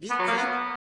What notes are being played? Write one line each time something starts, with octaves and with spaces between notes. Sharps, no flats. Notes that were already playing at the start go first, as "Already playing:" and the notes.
B3
F#3
A#3
B3